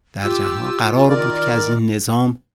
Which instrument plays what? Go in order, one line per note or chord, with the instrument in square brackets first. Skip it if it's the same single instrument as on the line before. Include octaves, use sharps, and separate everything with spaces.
[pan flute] F4 [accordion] G4 E6
[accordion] D#3 A#4 D5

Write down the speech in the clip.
در جهان قرار بود که از این نظام